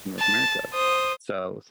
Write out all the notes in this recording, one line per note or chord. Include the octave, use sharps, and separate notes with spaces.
A5
C5 D#6